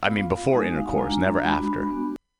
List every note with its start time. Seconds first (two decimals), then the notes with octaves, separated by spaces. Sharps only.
0.05 B3 F4 F5
0.51 G#3 D#4 F#4 G#5
0.76 F5
0.83 F#5
0.90 G#5
0.97 G#3 D4 F4 A#5
1.43 G#3 D4 F#4 B5
1.90 B3 D4 F#4